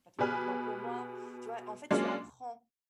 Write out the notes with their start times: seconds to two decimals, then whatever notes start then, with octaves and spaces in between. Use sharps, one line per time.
0.19 B2 G4 G#4 B4 G#5 F6
1.91 F#3 G#3 A#3 C#4 D4 F4